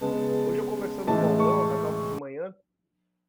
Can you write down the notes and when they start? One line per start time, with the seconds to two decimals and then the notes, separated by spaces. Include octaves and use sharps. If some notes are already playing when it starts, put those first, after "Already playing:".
Already playing: C#3 G#3 B3 A5
1.07 A2 E3 G#3 A5
1.40 C#6